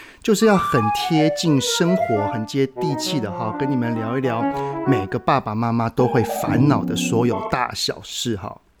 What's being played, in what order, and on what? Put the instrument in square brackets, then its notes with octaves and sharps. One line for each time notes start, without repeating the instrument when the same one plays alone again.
[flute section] D6
G#5
F#5
D5
B4
A#4
E5
F5
D4
[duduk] B2
D#4
F#3
F3
D4
D#4
C4
E3
C#4
C#3
E4
F#4
[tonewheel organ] A3 A#4 G5 G#5
D5 D#5 F#5 G5
A2 D#3 B3 C#4 D#4
F3 B3 C#4
A4 E5 A5 C6 C#6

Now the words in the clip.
就是要很贴近生活、很接地气的哈，跟你们聊一聊每个爸爸妈妈都会烦恼的所有大小事哈。